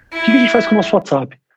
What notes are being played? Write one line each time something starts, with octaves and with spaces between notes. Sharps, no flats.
E4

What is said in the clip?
que a gente faz com o nosso WhatsApp?